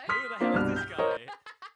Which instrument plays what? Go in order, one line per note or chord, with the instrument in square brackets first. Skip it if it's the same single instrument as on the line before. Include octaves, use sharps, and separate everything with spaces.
[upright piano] C6 D#6 F6 B6
A#3 C4 D4 F4
C2 G2 B2 D4 F6
G6
A#4 C5 C#5 D#5